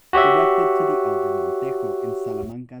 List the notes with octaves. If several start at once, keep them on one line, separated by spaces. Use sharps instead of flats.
F#4 G4 C#5 E5